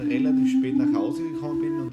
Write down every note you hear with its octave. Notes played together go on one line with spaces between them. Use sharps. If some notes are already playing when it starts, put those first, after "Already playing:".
D4
C4
C4
D4
E4
E4
E4